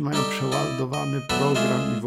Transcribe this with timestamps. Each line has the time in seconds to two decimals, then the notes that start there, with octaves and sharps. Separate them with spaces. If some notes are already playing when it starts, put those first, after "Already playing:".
0.13 G3 D#4 G4 A4 D5
0.52 E4 D5 D#5
0.93 D#5
1.30 F#3 B3 D4 A4 B4 E5
1.55 G#3 A3 D4 F4 G#4 E5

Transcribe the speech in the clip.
mają przeładowany program i w